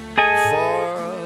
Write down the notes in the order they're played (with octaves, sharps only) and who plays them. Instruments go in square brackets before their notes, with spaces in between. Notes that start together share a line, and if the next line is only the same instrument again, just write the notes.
[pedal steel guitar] G#4 A4 D#5 G#5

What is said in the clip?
for